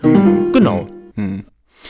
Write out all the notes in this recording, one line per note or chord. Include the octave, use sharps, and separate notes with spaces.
D#3
G3
F4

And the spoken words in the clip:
Mhm. Genau. Mhm.